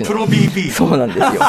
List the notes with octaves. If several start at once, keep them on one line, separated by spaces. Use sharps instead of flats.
C3 D#3 G3 A#3 D#4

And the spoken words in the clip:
ンプロ BB そうなんですよ。